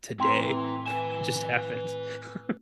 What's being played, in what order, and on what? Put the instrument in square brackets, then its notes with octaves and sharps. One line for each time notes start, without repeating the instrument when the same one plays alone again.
[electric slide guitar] A2 C4 A#5 [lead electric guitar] E4 B4 [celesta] G5 C6
[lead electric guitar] B4 G#5 [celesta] E7